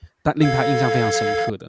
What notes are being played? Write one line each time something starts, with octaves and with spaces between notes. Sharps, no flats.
A4 F5 G#6